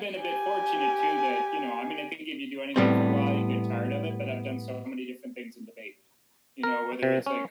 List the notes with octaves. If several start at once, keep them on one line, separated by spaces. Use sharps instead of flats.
G4 G#5
A2 G3 B3 C4
A#4
C3
C#4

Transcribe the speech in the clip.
been a bit fortunate too that, you know, I mean, I think if you do anything for a while, you can get tired of it, but I've done so many different things in debate. You know, whether it's like